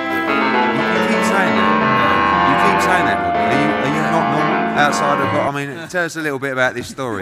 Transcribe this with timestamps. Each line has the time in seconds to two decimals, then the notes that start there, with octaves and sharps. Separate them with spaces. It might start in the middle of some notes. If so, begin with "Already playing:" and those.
Already playing: C4 E4
0.10 E4
0.27 C#3 A3
0.40 C3 E4
0.53 B2
0.61 A#2 E4
0.79 A2 A3
0.95 G#2 F#3
1.12 G2 A3
1.30 F#2 A3
1.47 A3
1.55 G2
1.64 D#3
1.81 G2 C3
1.98 E2
2.15 E2
2.32 F3
2.49 E2
2.66 E2
2.83 F4
3.00 D4
3.17 F4
3.34 G#2 A3
3.52 D4
3.69 A3
3.85 G2 A3
4.03 F4
4.20 E3
4.37 G2 A3
4.49 F#2
4.54 F4
4.71 F#2 F4
4.88 G2 F#3
5.05 F#3
5.23 A2